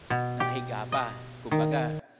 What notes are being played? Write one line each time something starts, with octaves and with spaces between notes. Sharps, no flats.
B2
G4
D#5
D#3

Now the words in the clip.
nakahiga pa. Kumbaga,